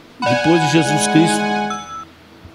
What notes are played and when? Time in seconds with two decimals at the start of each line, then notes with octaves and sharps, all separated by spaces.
0.22 D5 F#5 G#5 B5
0.87 G#3
1.70 E6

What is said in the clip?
Depois de Jesus Cristo